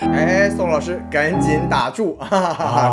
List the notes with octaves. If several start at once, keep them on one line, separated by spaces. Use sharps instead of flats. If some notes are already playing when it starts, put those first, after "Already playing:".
E2 E3 G#3 E4 G5
C2 C3 E3 G3 C#4 G#5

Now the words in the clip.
哎，宋老师赶紧打住， 哈哈哈！